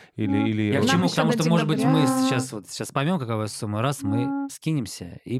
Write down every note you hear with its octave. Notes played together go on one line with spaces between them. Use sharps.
C#4
C4
A3
A3
C4
C#4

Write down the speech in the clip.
или... или Я к чему? Потому что, может быть, мы сейчас вот сейчас поймем, какова сумма, раз мы скинемся, и